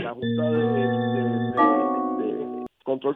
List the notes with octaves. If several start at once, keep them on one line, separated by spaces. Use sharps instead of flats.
A#2 A#3 A6
B2 G4
C4 D#4 F#4 C#5 F5 D6